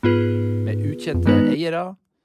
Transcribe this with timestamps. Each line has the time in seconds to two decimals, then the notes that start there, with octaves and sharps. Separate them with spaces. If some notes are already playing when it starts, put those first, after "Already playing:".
0.03 G#2 B3 F4 G#4 B4
1.14 F2
1.26 G2 D#3 G#3 B3 D#4 B4